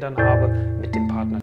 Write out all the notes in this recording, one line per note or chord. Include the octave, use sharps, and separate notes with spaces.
E2 A2 C3 D5 G6 A6
A3